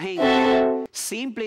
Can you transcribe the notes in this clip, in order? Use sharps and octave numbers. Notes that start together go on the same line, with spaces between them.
C4 F#4 A4 E5